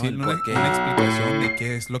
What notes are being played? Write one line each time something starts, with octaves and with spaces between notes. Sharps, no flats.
E6
B1
A2
C7